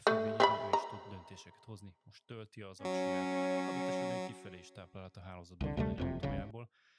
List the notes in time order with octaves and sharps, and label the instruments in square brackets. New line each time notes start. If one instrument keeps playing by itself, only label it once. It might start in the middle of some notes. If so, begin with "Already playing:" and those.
[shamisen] A3
C4 E5 B5
A#5
[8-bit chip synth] F#3 [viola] C#4
[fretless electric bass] C2 D3
D2 C3 G3 A3
F#1 F2 C3
D1 G1 C#3